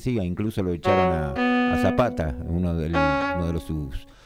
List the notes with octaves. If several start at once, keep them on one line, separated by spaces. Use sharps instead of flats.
F#3
B3
C#4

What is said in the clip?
Sí, incluso lo echaron a, a Zapata, uno, del, uno de los sus